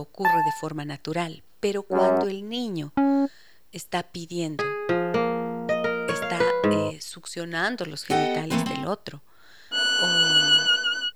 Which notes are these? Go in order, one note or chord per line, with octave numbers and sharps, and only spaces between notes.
A5
F#2
C#4
G#4
F3
A#3
D#5
A#4
C#5
F5
B4
G#2
B3 G4 A4 D#5 F#5 G5
E3 F3 A3 A#3 C4 B4
C4
F#6